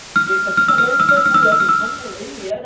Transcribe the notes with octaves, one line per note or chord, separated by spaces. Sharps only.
F6
F6
E6
F6
E6
F6
E6
F6
E6
F6
E6
F6
E6